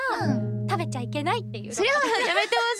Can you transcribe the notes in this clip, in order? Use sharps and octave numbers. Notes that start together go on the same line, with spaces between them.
A#2 G#3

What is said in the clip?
は、うん食べちゃいけないっていう。それはやめてほ